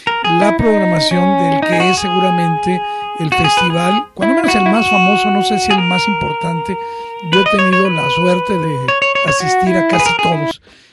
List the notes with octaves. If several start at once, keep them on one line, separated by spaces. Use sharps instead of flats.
A#4
G#4
E4
D#4
C#4
D#4
G#4
F#4
G#4
F#4
G#4
B4
G#4
E4
E4
F#4
E4
F#4
G#4
A#4
B4
D#5
C#5
C#5
B4
C#5
C#5
C#5
C#5
F#4
E4
G#4
B4
A#4
G#4
E4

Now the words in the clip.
la programación del que es seguramente el festival, cuando menos el más famoso, no sé si el más importante. Yo he tenido la suerte de asistir a casi todos